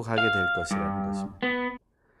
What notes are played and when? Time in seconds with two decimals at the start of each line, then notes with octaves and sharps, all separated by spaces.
0.18 F5
0.71 G2
1.43 B3